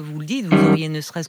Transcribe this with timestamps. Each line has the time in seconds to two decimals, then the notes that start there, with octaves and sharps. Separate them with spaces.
0.52 F#2 D#3 G3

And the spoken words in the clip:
Vous le dites, vous auriez ne serait-ce